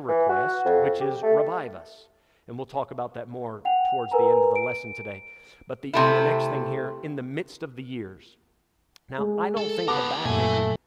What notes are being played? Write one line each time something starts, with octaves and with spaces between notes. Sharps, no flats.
E3
F#4
F2
G4
A3
F#5 G5 F7
A#4 B4 G#5 A#5
D7
C3 A3 E4
G#3
A4
B3 G4 A#4 F#5 A5 D6
F#2 A#2 A3 E4 G#5